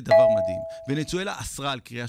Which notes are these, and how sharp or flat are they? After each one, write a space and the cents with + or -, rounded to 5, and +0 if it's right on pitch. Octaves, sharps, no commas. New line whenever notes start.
E5 -5 G#5 +0